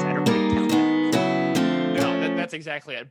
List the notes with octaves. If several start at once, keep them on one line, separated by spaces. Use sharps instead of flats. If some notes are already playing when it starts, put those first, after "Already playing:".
Already playing: D3 F#3 B3
G3 A#3 D#4 G#4
D#3 G#3 B3
C#3 F#3 B3 E4
D3 F3 A3 C4 F4
F3 A3 C#4